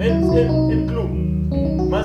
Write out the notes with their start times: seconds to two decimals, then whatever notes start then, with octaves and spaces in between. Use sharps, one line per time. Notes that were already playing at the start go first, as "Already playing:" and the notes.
Already playing: D#2 C#3 F#3
0.09 E4
0.23 F#4
0.29 C2 C3 F#3 E4
0.49 D#4
0.70 C#2 C3 F#3
1.12 D#2 D#3 F#3
1.52 C2 C3 D#3 F#3 C#4
1.65 D#4
1.79 F#4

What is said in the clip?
אין, אין, אין כלום. מה